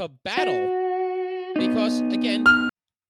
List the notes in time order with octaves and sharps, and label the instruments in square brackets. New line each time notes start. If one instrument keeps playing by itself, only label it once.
[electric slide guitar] F#4
B3 D#4
[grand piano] F6